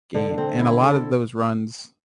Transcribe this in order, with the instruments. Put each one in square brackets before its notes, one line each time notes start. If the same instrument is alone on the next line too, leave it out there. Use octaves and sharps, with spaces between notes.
[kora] D3
C4
E4
A4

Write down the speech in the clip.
game. And a lot of those runs